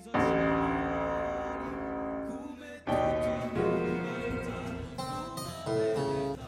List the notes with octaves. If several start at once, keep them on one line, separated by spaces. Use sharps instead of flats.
A1 D2
D#2 B2 D4 D#5 G5
B2 F3 G#3 B3 F4 F#4 A#4 C5
A#1 F2 C4
C4
D#5
A2
C#3